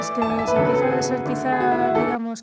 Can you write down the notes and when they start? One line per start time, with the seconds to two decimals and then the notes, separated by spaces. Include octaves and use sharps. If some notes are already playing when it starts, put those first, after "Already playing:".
Already playing: E3 A3 E4 D5
0.22 A5
0.30 G#5
0.39 E5
0.47 B4
0.56 C#3 F#3 B3 D4 A4
0.65 B4
0.74 A4
0.82 G#4
0.91 F#4
1.25 D3 A3 D4
1.52 G#4
1.60 F#4
1.72 E4
1.83 F#4
1.94 E3 A3 D4 A4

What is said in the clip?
es que se empieza a desertizar, digamos